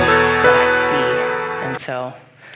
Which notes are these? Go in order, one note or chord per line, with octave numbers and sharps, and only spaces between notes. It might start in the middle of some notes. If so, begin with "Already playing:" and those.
Already playing: E2 B2 B3 C#5
A4
B4